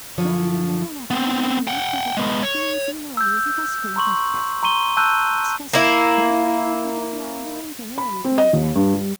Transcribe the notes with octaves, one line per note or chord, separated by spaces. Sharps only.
F#2 D3 F3 C#5
B3 C4
F#5 G5
G#3 B3
C#5
E6 G6
A#5 C6 C#6 F#7
A#5 C6 C#6 D#7 G7
A5 E6 F#6 G6 D#7
A#3 E4
B5
C4
D#5
D#2
G2
G3